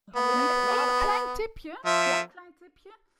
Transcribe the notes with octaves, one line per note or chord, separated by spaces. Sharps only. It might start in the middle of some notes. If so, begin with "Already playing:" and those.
B3
F3 E5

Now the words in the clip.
Hadden we niet. We hadden een klein tipje. Ja. Een klein tipje.